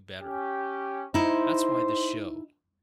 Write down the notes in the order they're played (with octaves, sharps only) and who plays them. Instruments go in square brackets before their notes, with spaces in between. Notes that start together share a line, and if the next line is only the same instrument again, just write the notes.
[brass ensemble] C#4 G4
[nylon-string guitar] D#4 E4 [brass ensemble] C5